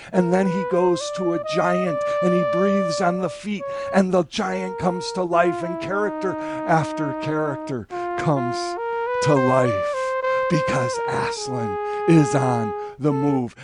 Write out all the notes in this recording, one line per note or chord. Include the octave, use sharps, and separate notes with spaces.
A#4
B4
C5
D5
D#5
D5
C#5
A#4
F4
E4
D#4
F4
F4
A#4
B4
C5
D5
C5
C5
C5
A#4
G#4
A4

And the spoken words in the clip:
And then he goes to a giant and he breathes on the feet, and the giant comes to life, and character after character comes to life because Aslan is on the move.